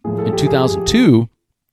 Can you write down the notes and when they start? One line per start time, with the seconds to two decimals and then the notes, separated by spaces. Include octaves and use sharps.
0.04 A2 F3 G#4
0.18 A4
0.33 G4
0.47 G#4